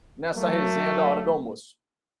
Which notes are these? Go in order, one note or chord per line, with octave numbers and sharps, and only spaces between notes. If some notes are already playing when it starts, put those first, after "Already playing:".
F#3 A3 A#3